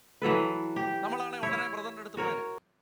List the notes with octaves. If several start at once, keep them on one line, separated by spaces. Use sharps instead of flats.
E3 F#3 A4 B4
G4
E4 C#5
F#4 A#4 C#5